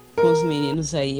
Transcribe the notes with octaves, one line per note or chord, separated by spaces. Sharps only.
A#4